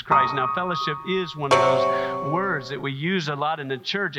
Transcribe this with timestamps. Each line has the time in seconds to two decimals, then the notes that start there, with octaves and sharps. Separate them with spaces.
0.11 A#5 C#6 D#6
1.51 C3 F#3 C#6